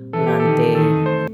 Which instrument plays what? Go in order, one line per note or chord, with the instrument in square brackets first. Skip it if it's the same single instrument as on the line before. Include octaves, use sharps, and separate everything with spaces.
[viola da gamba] E3 [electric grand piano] A4
[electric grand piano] G4
[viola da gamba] D#3 [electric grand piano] A4
[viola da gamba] D#3 [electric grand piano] A4
[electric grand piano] C5